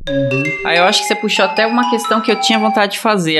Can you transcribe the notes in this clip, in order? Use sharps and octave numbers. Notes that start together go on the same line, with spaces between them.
C#5
G4
C7
G#5
C7
A5
G#5
B5
E6
G5
G5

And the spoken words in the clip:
Uhum. Ah, eu acho que você puxou até uma questão que eu tinha vontade de fazer